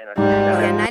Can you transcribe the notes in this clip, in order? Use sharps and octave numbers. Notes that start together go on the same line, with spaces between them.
G#2 G3
F3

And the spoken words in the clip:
en Argentina ¿Y es